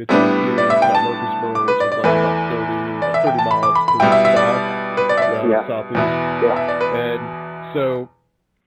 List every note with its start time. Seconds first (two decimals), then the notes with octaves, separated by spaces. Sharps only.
0.09 A2 G3 B3 D4 E5
0.58 D5
0.70 E5
0.82 G5
0.95 A5
1.55 D6
1.68 B4
1.80 D5
1.92 D5
2.04 E2 E3 A3 E4 B4
3.02 D5
3.14 E5
3.27 G5
3.39 A5
3.51 B5
3.63 D6
3.75 B5
3.88 B5
4.00 B2 G3 E4 G5
4.12 E5
4.25 E5
4.36 D5
4.97 B4
5.09 D5
5.17 E5
5.22 D5
5.95 E2 B2 B3 E4
6.56 E5
6.68 D5
6.81 B4